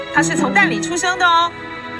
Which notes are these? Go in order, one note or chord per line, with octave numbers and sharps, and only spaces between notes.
E3
G3
E3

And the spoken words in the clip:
他是从蛋里出生的哦。